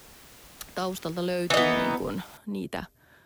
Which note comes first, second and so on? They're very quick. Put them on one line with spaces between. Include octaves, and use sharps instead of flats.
E3 D#4 B3